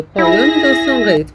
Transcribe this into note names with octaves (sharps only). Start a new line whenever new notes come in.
E4 G#4 E5 A#6